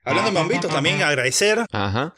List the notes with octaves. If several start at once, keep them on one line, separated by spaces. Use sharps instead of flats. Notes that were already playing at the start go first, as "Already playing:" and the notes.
A#2
C3
D#3
F3
D#3
D3